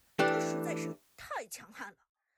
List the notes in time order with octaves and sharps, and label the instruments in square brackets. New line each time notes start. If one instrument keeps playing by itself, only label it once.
[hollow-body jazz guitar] E3 A3 D4 G4